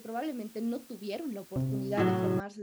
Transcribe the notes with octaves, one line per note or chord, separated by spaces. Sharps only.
C3
A2 F#3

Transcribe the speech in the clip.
probablemente no tuvieron la oportunidad de formarse